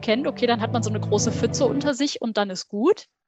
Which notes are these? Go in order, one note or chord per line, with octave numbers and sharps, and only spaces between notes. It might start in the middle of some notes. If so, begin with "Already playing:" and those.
Already playing: G2 D3
A2 E3
F#2 C#3 E3 B3 D4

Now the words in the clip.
kennt, okay, dann hat man so eine große Pfütze unter sich und dann ist gut.